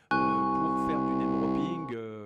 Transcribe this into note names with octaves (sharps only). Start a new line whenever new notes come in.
C2 G#5 C#6 F#6